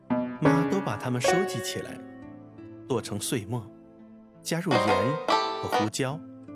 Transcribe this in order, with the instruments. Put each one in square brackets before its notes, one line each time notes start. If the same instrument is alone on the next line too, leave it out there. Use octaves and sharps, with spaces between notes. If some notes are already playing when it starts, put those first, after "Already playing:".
[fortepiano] B2
C#3 C#4 D4
F#4 C#5
[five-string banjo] F#3 G3 D#4 C5
B3 A#4 C5
E4 G4 A4
E3 B3 A#4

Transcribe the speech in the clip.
妈都把它们收集起来，剁成碎末，加入盐和胡椒，